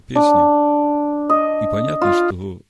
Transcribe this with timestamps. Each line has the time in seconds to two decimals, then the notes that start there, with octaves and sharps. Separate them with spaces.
0.15 D4
1.30 D#5
2.01 F4